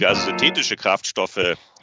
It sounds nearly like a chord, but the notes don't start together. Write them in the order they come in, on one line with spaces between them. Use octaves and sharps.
A#3 F#3 D#4 A4 F4